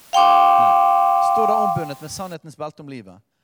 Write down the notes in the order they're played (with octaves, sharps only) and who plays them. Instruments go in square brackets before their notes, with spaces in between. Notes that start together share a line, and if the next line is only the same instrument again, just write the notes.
[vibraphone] F5 G5 C6 D6